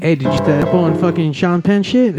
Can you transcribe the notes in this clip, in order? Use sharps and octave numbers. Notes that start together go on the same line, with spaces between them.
G2 E3 C5 E5
A#4 C#5
C5 E5
G#2 F3